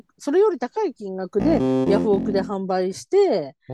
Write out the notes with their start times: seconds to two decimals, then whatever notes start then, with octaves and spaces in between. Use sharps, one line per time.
1.39 A#1
1.59 C3
1.86 F2
2.11 F1